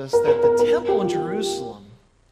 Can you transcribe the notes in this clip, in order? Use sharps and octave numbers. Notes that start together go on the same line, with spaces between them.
A#4
A#4
A#4
A#4
G4
F4